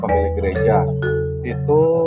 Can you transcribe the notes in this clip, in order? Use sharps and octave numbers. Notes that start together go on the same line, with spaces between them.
E2 B4 D5
C#3 F#3 A4 C#5
E2 F#4 A4
C#3 F#3